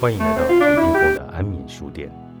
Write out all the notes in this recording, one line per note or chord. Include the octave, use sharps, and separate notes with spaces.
A3
C4
F4
D4
E4
G4